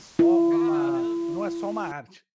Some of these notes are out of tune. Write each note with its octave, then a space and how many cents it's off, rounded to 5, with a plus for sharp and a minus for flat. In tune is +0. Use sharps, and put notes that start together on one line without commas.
E4 +40